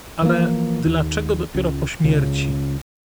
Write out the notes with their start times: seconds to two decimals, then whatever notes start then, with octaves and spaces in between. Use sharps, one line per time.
0.22 E3 F3 G#3 A#3
0.85 D#2
1.55 C#2
2.04 C#2 C#3